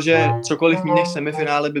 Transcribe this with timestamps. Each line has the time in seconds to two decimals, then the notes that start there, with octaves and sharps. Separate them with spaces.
0.13 A#2
0.72 F#3
0.88 F3
1.32 D#3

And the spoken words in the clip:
že cokoliv méně než semifinále by